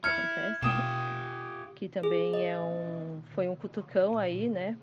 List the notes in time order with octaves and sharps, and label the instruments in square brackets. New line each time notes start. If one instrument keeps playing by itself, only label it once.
[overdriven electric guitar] E4 [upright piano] F6 C#7 [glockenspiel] G#6
[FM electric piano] B2 [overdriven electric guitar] F4 G4 [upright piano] G5 D#6 E7
[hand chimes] G#4
D#5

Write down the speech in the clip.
Que acontece. que também é um, foi um cutucão aí, né?